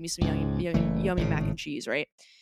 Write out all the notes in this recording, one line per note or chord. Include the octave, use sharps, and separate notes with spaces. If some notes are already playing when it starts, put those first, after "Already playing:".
C#2 G#2
F#1 E3 A3
G#1 A2 C#3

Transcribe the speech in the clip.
me some yummy, yummy, yummy mac and cheese, right?